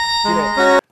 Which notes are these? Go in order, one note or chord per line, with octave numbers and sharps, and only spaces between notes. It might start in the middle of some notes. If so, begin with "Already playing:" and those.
Already playing: A#5
G#3
C#4 F#4